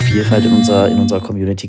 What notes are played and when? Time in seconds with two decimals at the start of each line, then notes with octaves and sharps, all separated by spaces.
0.01 B2
0.11 G#2
0.21 A2
0.31 A#3
0.42 A#3